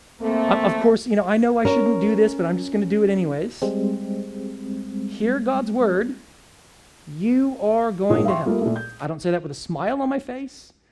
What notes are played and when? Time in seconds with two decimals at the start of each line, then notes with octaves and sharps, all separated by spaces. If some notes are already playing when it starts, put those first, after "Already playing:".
0.21 A3 A#3 C4
1.65 C#4 A#4
3.62 G3 G#3 C4
8.10 A#1 G#2 F3 A#3 C#5 D#6
8.25 E5 F5 G5 C6 C#6
8.45 G3 A3 A#3 F4
8.61 A#2 A3
8.76 G6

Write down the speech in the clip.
of course, you know, I know I shouldn't do this, but I'm just going to do it anyways. Hear God's word. You are going to hell. I don't say that with a smile on my face.